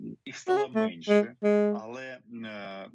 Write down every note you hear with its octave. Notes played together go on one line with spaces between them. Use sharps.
F#4
G#4
A3
G#3
G#3